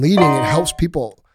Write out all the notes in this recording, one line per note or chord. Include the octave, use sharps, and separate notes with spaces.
D#4 G#4 D5 D#5 F#5 C6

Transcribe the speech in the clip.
leading, it helps people,